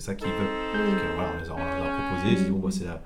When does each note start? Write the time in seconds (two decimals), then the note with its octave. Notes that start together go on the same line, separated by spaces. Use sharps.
0.22 C4 D#4 A4
0.74 G#4 G6
1.58 C#4
2.27 F#3 G3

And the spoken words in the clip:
ça qu'ils veulent. Mm. Que, voilà, on, les a, on leur a proposé, ils se dit, bon, bah, c'est